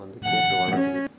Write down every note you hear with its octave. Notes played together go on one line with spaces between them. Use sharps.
F#5
C#4